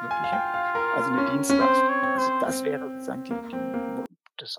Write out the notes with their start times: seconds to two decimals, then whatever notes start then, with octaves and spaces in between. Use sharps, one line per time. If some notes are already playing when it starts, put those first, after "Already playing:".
Already playing: F4
0.11 G#5
0.24 F5
0.32 G5
0.54 F5
0.75 A#4
1.18 C#4
1.50 C#4
1.60 C4 C5
1.89 C#5
2.03 C4
2.18 C5
2.46 C4
3.31 A#3
3.53 C4
3.74 A#3